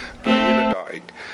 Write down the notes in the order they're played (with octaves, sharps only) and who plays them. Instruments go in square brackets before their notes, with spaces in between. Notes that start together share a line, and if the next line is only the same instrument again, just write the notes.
[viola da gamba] A3 C4